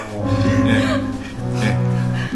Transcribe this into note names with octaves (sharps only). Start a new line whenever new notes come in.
A#1 G#2 C4 C#4
B2 F#3